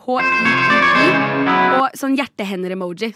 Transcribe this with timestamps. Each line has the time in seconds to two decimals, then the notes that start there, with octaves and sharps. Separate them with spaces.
0.19 F2 C5
0.32 C5
0.45 C3 F3 C#5
0.57 C5
0.70 F2 D5
0.82 C#5
0.95 C#3 E3 G#3 C5
1.20 C#3
1.46 F#3 B3 E4